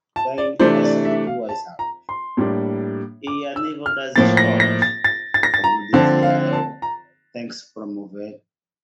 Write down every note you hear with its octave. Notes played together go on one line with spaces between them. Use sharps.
A5
D5
C3 E3 A3 D4 C5
D5
E5
F5
A5
A#5
C6
A2 G3 A#3 D4
D6
E6
F6
A2 F3 A#3 A6
A#6
A#6
A6
A6
A6
A#6
A6
A#5
D3 F3 C4 A5
F5
A5
A#5